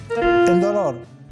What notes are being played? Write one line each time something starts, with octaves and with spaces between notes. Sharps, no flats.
A#4
A#3
F4